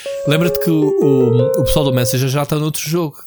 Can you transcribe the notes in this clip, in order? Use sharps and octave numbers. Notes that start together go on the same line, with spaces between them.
C#5
C#5
G#4
G4
A4
A#4
C5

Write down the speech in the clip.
Lembra-te que o, o, o, pessoal do Messenger já está noutro jogo.